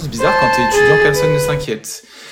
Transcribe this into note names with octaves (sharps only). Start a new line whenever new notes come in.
C5 A5
G#4 A6
B4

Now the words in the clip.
C'est bizarre quand t'es étudiant personne ne s'inquiète.